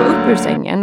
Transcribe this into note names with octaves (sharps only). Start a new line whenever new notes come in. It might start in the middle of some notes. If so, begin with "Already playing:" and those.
Already playing: D2 D3 F#3 A#3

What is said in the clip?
upp ur sängen